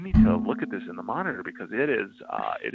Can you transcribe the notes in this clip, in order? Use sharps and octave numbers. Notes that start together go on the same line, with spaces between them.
A3 B3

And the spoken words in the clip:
need to look at this in the monitor because it is uh it